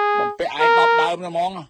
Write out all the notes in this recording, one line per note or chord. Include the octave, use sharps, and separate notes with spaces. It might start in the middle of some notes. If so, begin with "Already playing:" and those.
Already playing: G#4
A#4